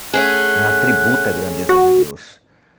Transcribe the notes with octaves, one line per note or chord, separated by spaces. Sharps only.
A3 C#4 G#4 F#5
F#4